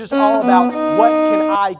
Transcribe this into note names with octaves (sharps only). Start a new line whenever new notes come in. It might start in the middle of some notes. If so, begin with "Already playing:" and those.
C#4
B3
D#4